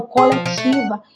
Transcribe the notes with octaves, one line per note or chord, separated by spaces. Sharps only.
G#4
F3
F3
A3
F#5